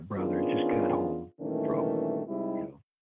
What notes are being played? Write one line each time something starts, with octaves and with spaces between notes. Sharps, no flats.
D#3 B3 C#4 D4 F4 G#4
G2 A#2 D#3 E3 A3 C#4
C3 G3 G#3 D#4 E4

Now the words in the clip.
brother just got home from you